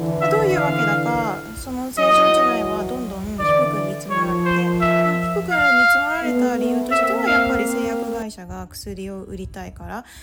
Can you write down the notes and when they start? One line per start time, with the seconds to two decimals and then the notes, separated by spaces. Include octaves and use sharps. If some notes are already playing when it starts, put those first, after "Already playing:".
Already playing: D3 E3
0.21 E5
0.56 F5
1.98 E3 F#3 D#5
3.38 D3 E3 D5
4.10 D#3 F3 C#5
4.45 C5
4.81 E5
5.51 F5
6.21 A3 B3
6.56 A3 B3
6.91 A#3 C4 E5
7.27 F5